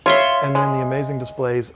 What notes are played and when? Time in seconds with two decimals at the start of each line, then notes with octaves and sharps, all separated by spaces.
0.06 F4 C#5 E5 C6
0.55 G#3